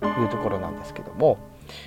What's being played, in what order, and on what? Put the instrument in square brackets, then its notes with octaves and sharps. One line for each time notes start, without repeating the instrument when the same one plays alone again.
[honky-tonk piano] G#3 D4 C6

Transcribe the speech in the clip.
いうところなんですけども、